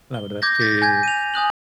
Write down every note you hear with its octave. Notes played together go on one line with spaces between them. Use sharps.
G7
D6 G6 G#6 A#6
A6 B6
G#5 G6 G#6
D#7 F7
G#5 D#6 F#6 F#7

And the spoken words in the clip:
La verdad es que,